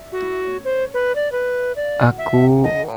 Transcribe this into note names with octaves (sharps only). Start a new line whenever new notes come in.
F#4
C5
B4
D5
B4
D5
E5
D#5